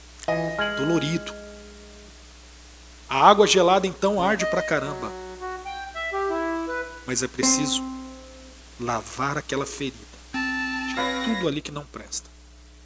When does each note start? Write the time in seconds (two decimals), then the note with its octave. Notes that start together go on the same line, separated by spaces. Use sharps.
0.28 E3 D#5 G#5
0.59 G#3 F6 G#6 F#7
4.17 C#3
4.40 D#5
4.84 F#3
5.41 F#4
5.65 G5
5.95 E5
6.13 G4
6.30 E4
6.68 B4
7.43 C4
10.34 C4 A5
10.97 B4 C#5 F5 A#6